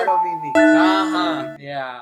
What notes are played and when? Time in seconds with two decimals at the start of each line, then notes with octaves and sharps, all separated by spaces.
0.08 A5
0.55 D#4 E5 F#6 A6